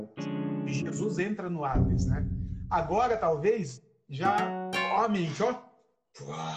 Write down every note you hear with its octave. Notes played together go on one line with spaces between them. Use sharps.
D3 F3 G#3 C#4 D4
E1 A#1 F#2 C3
F#4
F#3
F4 C#5 G5